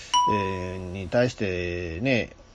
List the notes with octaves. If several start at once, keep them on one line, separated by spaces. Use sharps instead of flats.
B5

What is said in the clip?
えー、に対してね、